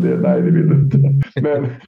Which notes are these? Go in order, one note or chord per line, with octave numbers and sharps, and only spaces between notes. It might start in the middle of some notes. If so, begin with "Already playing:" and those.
Already playing: F3
F#3
F3
E3
D#3
C#3
C3
C#3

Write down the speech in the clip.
det. Nej, det vill du inte. Men,